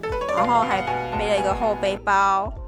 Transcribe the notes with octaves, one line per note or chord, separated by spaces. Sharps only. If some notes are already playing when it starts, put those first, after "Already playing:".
A4
B4
C#5
D5
B2 F5
F5
B2
F#5
B2 G#5
G#3 A5
B3 G#5
B2